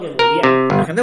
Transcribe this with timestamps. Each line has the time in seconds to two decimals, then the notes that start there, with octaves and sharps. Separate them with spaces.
0.19 A#4
0.43 C3
0.70 G1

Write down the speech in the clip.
que volvían. La gente